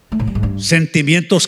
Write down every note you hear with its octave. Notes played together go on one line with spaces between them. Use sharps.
A3
A2
G3
G#2
G2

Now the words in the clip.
sentimientos